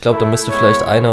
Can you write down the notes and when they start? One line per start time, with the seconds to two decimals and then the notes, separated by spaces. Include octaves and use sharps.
0.12 A3 E4
0.49 G#3 B3 E4 C#5